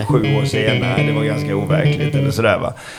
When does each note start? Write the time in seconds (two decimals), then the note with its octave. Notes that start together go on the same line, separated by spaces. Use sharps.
0.09 D3
0.23 C#3
0.53 C3
0.67 B2
0.82 B2
0.97 D3
1.70 D#3
1.85 D3
2.00 D3
2.14 C#3